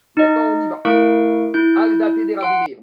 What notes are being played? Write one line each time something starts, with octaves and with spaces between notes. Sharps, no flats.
D#4 D#5
A3 E4 A#4 F5 C#6 D7
E4 G6
F#5 C6 D7